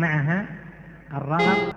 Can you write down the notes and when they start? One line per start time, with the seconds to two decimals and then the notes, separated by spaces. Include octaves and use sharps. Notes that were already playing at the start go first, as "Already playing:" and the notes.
1.39 A2 C3 F3 G#4